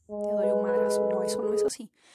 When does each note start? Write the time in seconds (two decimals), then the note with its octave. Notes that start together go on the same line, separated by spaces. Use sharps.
0.10 G#3
0.44 B4
0.69 B4
0.77 G#3 A4
1.43 G#4